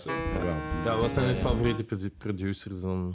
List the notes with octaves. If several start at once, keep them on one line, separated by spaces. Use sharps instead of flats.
E3
E4
D#4
C#4
D#3 B3
D#4
C#3 D#4
B2 C#4
C#3 A3
B3
A3
D#3 F#3